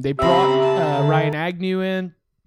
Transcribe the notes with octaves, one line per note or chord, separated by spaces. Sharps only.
C#3 C4 G4 E5 A#5 B5
A5
D3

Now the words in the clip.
They brought uh, Ryan Agnew in